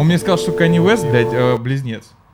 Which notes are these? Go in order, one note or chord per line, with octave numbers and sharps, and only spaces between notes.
B2 A3 D4 F4 A4